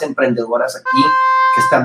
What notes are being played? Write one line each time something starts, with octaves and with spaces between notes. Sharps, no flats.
C5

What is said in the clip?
emprendedoras aquí que están